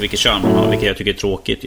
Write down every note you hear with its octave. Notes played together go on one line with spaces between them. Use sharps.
A2 F#3 A3 E4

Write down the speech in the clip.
vilket kön man har. Vilket jag tycker är tråkigt.